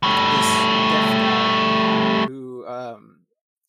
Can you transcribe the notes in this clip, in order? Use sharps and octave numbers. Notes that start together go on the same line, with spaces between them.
G3 A3